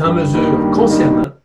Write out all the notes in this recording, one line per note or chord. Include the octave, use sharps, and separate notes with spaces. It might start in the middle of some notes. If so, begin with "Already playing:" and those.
G2
D#3 G3 A#3 D#4
G2
D#3 G3 A#3 D#4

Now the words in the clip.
en mesure consciemment